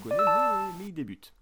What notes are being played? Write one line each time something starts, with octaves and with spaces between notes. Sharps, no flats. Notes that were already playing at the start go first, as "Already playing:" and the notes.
D5
E6
A5